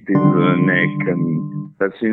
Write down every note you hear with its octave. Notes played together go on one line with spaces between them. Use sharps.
D3 D#3 G3 D4 C6